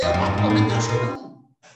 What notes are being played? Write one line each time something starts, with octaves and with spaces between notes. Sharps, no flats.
F2
F#2
G2
G#2
A2
A#2
B2